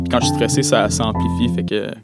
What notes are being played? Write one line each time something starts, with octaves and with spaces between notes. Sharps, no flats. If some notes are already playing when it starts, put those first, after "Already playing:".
Already playing: F2
D3 G5 A5
D3
F1
F2 A5 B5
F3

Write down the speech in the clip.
Puis quand je suis stressé, ça, ça amplifie. Fait que.